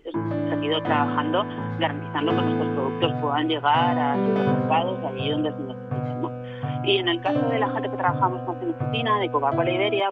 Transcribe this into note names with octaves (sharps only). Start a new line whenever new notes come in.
A2 E3
D4
D4
A2 E3 B3
A2 E3
A3
A2 E3 B3
B2
B2 B3
G3
A3
B3
B2 C4
B2
B2
B2
D4
B2 C4
B2
B2
B2 E4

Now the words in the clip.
seguido trabajando, garantizando que nuestros productos puedan llegar a supermercados, allí donde se necesiten. ¿no? Y en el caso de la gente que trabajamos más en oficina, de Coca-Cola Iberia,